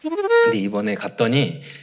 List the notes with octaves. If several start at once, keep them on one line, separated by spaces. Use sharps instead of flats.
D#4
E4
G#4
G4
A#4